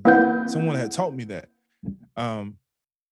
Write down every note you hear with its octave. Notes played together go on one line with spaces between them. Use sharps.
A#3 C4 E4 B4 F#5 G6